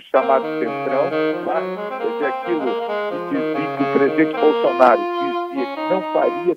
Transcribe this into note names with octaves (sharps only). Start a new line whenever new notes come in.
C4
A#3
D#3
C#3
C#3
D#3
F3
F3
F#3
G#3
C4
A#3
C4
A#3
G#3
A#3
A#3
G#3
F3
D#3
C#3
C#3
D#3
C4
A#3
F4
C#4
D#4
D#4
F4